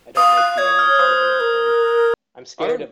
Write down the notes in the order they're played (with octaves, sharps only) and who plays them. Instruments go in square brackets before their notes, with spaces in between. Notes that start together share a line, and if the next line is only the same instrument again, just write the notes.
[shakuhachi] F5 [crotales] D#6
[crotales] F#6
[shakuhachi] C#5 [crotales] G#6
[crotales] F6
[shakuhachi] C5 [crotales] D#6
[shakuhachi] A#4